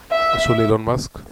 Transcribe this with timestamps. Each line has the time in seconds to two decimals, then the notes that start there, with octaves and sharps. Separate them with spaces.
0.11 E5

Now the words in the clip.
קשור לאילון מאסק?